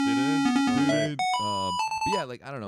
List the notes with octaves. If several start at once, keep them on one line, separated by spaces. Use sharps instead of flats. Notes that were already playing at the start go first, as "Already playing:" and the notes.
Already playing: C#4
B3
C#4
B3
C#4
E5
F#5
B5
A5
A5
A5
B5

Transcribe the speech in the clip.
didn't. All right. Didn't. Um but yeah, like I don't know.